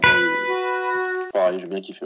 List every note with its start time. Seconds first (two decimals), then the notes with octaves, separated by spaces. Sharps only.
0.04 B4
0.47 F#4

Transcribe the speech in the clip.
Moi, et- pareil, j'ai bien kiffé.